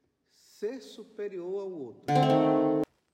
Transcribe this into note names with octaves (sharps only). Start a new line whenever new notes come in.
D3
C4
A3
D#3